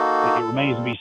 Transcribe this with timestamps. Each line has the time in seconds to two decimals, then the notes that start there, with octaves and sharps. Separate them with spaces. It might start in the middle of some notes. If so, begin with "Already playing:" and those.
Already playing: A#3 D#4 F#4 A4
0.53 G3 C4 F4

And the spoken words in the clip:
it remains to be